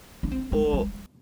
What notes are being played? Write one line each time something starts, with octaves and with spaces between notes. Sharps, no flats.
D4
C4
G#3
G3